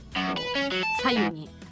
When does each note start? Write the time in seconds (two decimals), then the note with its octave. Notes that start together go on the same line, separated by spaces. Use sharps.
0.16 F#2
0.38 B4
0.55 C#4
0.72 F#3
0.83 A5
0.99 B4
1.16 G#2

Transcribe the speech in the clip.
こう左右に